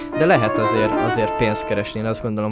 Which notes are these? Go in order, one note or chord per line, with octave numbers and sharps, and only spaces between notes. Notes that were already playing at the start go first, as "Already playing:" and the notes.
Already playing: D4 E4
D#4 F4 D#5
D#4 F4 D5
D#4 F4
C#5
D#4 F4
E4 F#4 C5
F4 B4
E4 A4
D#4 F4 G4
F#4
A4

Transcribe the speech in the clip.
de lehet azért, azért pénzt keresni. Én azt gondolom,